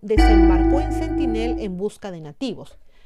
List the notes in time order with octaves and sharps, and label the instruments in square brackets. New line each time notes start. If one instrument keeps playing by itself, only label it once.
[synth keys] G#1 E4 F#5 G5